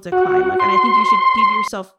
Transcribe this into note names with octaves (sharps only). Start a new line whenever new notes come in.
F#4
C6